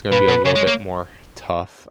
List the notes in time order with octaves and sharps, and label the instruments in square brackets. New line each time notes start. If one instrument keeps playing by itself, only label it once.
[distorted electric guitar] A#2 [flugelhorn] B4
[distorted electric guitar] B2
[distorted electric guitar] C#3 [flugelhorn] C#5
[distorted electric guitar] G#3
A#3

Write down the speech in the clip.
going to be a little bit more tough.